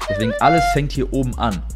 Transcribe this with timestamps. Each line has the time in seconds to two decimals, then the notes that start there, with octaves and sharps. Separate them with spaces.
0.07 D#5
0.15 D5
0.23 B4
0.30 D5
0.41 F5